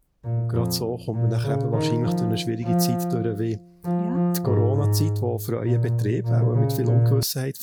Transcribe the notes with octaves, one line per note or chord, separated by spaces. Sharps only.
A#2
F2
A#2
C#3
D#3
F3
F3
F3
F3
G#2
G#2
A#2
A#2
C#3
A#2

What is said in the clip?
Und gerade so kommt man nachher eben wahrscheinlich durch eine schwierige Zeit durch, wie ja. die Corona-Zeit, die für euren Betrieb auch mit viel Ungewissheit mhm.